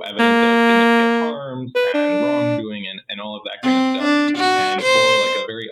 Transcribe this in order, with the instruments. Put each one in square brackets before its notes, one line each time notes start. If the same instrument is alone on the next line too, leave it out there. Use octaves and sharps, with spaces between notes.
[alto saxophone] A#3
B4
D4
[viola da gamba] C4
D4
F#4
C5